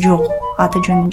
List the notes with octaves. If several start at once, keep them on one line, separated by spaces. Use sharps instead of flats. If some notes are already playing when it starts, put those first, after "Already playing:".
G#5
A#4
D5
B5
D#5
C#6
F#5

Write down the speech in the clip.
жок. Аты жөнүн